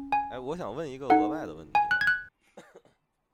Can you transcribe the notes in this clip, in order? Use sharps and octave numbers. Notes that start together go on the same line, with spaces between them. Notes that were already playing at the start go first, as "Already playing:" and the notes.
Already playing: C#4
G#5
D#4 A4 F#5
G#5
F#6
G#6
F#6